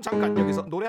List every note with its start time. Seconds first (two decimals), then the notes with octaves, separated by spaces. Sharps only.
0.12 G#2 G#3
0.36 G2 G3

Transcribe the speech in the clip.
잠깐 여기서 노래